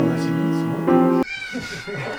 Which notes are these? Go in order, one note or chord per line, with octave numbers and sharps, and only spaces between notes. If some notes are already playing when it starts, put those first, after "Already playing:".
Already playing: E3 A#3 C#4
F3 C4 G4